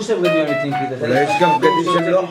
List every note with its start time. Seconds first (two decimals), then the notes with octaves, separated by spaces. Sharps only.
0.25 D#5
0.48 E5
0.71 F#5
1.15 F#5
1.28 G#5
1.40 A5
1.63 B5
1.87 C#6
1.99 E5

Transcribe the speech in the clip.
שהבגדים הם אמיתיים, כי זה חלק יש גם בגדים שהם לא